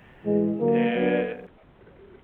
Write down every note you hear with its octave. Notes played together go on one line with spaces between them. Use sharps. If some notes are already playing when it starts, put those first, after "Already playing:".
A2 E3 G#3
D3 F#3 A#3
F#3 B3 D4